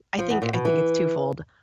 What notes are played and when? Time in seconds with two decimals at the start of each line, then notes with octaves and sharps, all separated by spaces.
0.18 F3
0.30 E2
0.42 A#2
0.53 B2
0.65 E3